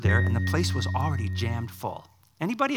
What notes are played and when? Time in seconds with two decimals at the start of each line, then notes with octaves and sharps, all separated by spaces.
0.05 F#2 A#6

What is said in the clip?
there, and the place was already jammed full. Anybody